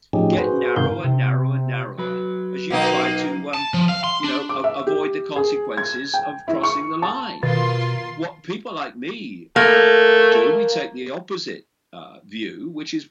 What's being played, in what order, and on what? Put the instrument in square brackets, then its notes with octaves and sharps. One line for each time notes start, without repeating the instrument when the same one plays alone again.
[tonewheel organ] A2 F3 C#4 D#4 G4 G#4
F#4 G#4 B4 C5
G#2 C3 D#3 A#4 F5 G6
[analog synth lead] C3
[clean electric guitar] F#3 B4
[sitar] B2 A#3 D#4
[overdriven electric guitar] A5
F3
F5
C6
D4
[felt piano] D6
E5
G4
G#4
G#6
G5
E4
C#6
A5
[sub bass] B2 [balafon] D#3 [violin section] A#3 F4 C6
[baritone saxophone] A3 [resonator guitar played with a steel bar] A#3